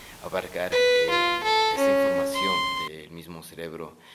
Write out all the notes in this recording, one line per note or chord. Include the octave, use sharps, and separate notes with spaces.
B4
F4
A4
C#4
C6